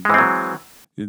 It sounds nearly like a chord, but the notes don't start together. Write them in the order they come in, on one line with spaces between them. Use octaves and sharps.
G#3 E3 C4 F#3